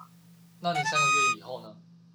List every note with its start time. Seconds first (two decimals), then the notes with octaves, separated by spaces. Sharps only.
0.75 F#5
0.85 A5
0.94 D#6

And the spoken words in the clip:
嗯。那你三个月以后呢？